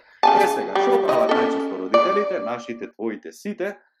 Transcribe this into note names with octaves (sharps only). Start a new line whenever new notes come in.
C#3 G#5 A5
G3
E4 D#5
C#4 A4
D5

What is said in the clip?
Е сега, што прават најчесто родителите, нашите, твоите, сите?